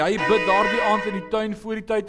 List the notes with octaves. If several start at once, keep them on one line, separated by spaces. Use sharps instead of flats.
D#4 B4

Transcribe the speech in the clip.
Hy bid daardie aand in die tuin voor die tyd.